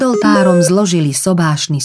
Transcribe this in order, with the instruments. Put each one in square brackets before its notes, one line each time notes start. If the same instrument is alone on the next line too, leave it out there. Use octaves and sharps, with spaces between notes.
[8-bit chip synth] G#4
D4
C5